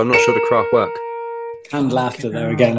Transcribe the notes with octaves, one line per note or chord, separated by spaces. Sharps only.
A#4 C#7 E7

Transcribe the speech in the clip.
I'm not sure the craft work. Canned oh, laughter there again.